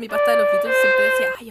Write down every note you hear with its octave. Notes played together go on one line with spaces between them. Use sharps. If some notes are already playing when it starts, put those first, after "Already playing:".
D5
C5